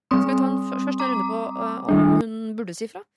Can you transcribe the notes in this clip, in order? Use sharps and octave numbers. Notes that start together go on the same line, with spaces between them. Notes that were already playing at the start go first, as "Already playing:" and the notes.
G3 C4 C6 D#6
A#5 D6
D#3 G3 D4